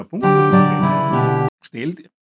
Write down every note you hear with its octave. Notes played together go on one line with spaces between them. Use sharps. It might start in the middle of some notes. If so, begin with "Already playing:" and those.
D3 F#3 G4
D3 F#3 D5
C#3 E3 E4
B2 D3 G4